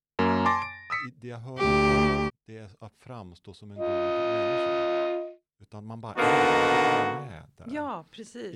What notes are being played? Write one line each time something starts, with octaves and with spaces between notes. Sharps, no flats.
F#2 A#3
G#5 A5 C6 D6 A6 A#6
D7
D#6 E6 B6 C#7
D2 G4
F4 D#5
D3 D#3 A#3 B3 D#4 F#4